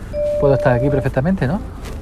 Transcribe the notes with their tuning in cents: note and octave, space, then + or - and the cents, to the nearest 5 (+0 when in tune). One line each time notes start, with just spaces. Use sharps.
D5 +10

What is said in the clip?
puedo estar aquí perfectamente no